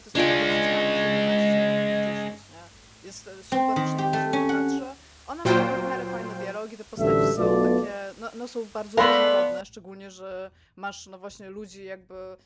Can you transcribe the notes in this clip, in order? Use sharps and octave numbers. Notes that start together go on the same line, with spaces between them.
G#3 C#4 D4 F4 G5
C4
D#3
G4
A3
C#4
F#5
A#2 F#3 F4 C5 G5
A1 D2 G3 A3 E5
B1 B2 A3 F4 D5
A3 B3 D4 A#4 F5 B5 C6